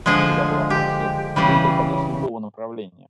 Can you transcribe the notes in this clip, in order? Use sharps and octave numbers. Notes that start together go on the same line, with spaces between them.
D3 F3 G#3 G#4
G4
C#3 E3 G3